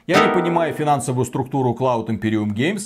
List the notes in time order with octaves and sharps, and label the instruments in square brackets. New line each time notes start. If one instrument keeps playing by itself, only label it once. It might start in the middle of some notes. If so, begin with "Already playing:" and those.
[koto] B3 D#4 E4 G4 A4 A#4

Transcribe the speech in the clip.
Я не понимаю финансовую структуру Cloud Imperium Games.